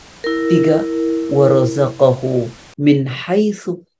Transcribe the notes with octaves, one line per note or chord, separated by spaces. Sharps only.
E4 A#4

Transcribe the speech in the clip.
Tiga. Warazaqahu min haithu